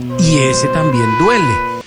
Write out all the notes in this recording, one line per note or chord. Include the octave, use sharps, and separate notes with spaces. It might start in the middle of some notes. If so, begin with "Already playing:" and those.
Already playing: B2
C5
A#2 B4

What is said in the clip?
y ese también duele.